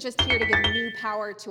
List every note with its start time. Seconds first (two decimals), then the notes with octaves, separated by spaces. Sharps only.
0.19 G7
0.30 C#7
0.42 B6
0.53 A6
0.64 G7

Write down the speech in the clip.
just here to give new power to